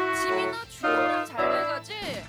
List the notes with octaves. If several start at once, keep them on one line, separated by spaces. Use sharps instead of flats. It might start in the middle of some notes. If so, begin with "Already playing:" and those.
Already playing: E4 F#4
A2 F#3
A#2 F#3 D#4 F4
B2 F#3 D4 E4